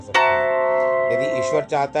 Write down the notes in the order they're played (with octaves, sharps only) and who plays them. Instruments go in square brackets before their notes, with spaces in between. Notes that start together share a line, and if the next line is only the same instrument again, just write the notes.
[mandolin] F#4 A5 A#5 [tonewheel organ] C5 [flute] E5